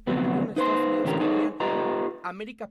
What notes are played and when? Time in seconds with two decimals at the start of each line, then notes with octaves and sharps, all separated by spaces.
0.07 D2 C3 D#3 F3 F#3 B3
0.56 D#4 B4 C5 C6
1.04 A2 D3 E3 C#4 G4 A#4
1.20 D#4 G#4 A4 B4 C#5
1.60 F4 G4 B4 D#5 A#5